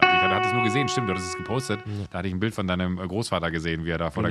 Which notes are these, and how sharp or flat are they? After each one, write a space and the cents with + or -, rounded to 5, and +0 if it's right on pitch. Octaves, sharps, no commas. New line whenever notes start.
F#4 -5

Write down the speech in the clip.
Also ich hatte, hatte es nur gesehen, stimmt, du hattest es gepostet. Da hatte ich ein Bild von deinem äh, Großvater gesehen, wie er da vor der